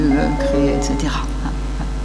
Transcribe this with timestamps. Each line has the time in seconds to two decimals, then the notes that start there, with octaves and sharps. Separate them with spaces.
0.11 F#5
0.25 A5
0.39 C#5
0.53 G#4
0.67 F#5
0.82 A5